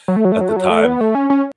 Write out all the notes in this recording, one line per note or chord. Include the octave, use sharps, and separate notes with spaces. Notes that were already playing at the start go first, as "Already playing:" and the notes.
F#3
A3
F#3
A3
F#3
A3
F#3
A3
B3
A3
C#4
C#4